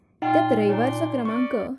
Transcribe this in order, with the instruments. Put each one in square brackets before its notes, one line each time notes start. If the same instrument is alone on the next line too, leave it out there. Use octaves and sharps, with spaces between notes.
[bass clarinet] A#2 [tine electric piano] D#4 [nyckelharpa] F4 [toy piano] F#5 G5
[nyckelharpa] D4 C6 [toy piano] C#5 A#5
[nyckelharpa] C#4 D5 [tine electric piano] C#6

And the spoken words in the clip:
त्यात रविवारचा क्रमांक